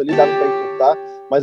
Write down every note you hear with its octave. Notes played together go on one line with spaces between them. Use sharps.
G4 C#5 A5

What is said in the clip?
ali, dava para encurtar, mas